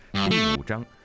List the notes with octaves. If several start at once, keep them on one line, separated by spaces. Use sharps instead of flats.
G2
A3